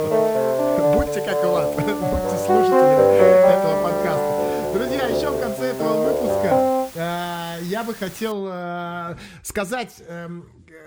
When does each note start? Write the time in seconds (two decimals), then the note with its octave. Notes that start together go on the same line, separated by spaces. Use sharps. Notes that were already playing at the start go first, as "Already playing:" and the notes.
Already playing: D#3
0.11 A3
0.35 C3
0.59 D4
0.82 D3
1.06 D3
1.29 D3
1.53 D2
1.77 D4
2.01 F#3
2.24 G2
2.49 F#4
2.72 C4
2.96 G2
3.20 F#3
3.43 G3
3.67 D2
3.90 G3
4.15 D3
4.38 D2
4.62 D2
4.86 C3
5.09 D2
5.33 C3
5.57 C3
5.80 D#3
6.04 D2
6.28 G2
6.51 C4